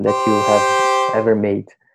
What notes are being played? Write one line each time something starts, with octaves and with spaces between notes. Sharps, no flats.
G4 C5